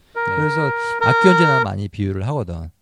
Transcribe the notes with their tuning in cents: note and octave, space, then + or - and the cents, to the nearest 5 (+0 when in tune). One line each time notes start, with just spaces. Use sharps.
A#4 +5
A#4 -15